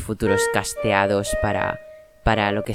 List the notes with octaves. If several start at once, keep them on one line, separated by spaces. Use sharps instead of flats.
A#4
D5
D#5
D5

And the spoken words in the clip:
futuros casteados para, para lo que